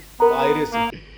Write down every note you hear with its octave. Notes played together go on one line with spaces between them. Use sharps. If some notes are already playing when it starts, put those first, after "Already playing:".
B3 A#4 A#5
A#3